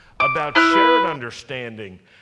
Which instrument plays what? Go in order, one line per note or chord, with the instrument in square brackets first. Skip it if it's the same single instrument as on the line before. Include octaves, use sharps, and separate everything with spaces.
[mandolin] D6
E4 F6 F#6
[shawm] B4